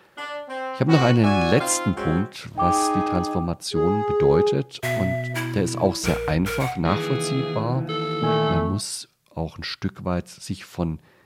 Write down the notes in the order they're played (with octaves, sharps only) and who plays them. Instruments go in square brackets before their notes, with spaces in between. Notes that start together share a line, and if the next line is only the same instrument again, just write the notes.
[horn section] D4
C4
A2 C4 C#4 F#4
F#4 D5 E5 G#5
C4 D#4 F4 F5
F#3 G#3 C4 C#4
[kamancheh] D#4 G#4 [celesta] G5 D6
[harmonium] G#4
[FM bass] B2 [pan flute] E5
[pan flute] E4
[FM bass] A#1 [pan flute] A#4
[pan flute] A#4
F#5
[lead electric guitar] D#2 E3 [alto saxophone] G#4
[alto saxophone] A4
[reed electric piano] A#2 D#3 G#5 [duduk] A3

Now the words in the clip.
Ich habe noch einen letzten Punkt, was die Transformation bedeutet und der ist auch sehr einfach nachvollziehbar. Man muss auch ein Stück weit sich von